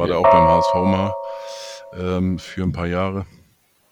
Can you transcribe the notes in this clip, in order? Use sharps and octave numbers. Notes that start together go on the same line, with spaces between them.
C5 C#5 E5 A#5 C#6 D6